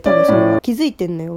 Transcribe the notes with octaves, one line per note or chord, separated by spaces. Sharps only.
C#4 D5
A2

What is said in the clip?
多分それは。気づいてんのよ。